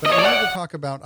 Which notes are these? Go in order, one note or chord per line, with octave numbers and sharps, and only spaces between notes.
D#5
C#5
D5
F#5